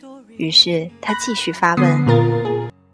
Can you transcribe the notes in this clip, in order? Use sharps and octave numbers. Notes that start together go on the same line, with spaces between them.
B5 F#6 A#6
D3 B3 D#6 C7
A#2 F4 A#4 A6
G#4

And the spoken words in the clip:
于是他继续发问